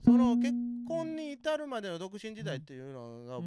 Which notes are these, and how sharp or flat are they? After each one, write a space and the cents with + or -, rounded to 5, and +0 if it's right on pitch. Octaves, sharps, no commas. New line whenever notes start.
B3 -45